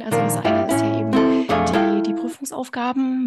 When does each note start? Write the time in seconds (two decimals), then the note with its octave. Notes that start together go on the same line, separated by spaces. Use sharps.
0.11 A#2 D#3 F3 A#3 D4 A#4
0.45 G2 G3 E4 F4 E5 G5
0.69 A2 C#4 E4
1.13 C4 E4 A4
1.49 B1 F2 A3 D4 G#4 F5
1.73 E4 F4 A4 F5 G5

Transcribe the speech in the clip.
Also das eine ist ja eben die, die Prüfungsaufgaben.